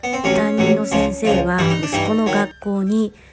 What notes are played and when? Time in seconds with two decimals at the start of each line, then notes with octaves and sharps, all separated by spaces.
0.04 B3
0.13 C4
0.24 A1 A2 F#3 C#4
0.58 A1 A2 F#3
0.92 C#2 C#3 F3
1.25 C#2 C#3 F3
1.58 G2 E3 G3 E4
1.70 D#4
1.83 D4
1.92 G2 E3 G3 D#4
2.26 D#3 F#3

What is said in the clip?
担任の先生は息子の学校に